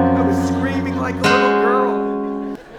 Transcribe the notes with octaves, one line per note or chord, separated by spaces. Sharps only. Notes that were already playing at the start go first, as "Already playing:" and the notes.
Already playing: F#2 F3 C4 F#4
G#3 C#4 F#4 C5